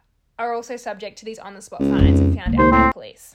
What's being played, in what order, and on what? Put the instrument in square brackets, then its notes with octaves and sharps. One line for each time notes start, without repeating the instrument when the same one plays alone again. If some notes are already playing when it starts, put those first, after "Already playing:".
[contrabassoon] C#2
[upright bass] F2 D#4
C#2 A#3
[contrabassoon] D#2 [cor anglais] C5
[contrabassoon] A2 [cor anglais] C4